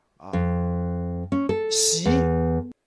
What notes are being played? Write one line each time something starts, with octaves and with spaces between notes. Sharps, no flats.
F2
C#4
A4
E2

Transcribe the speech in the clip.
啊？习